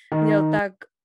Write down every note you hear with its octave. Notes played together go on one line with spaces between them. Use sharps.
D#3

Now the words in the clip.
měl tak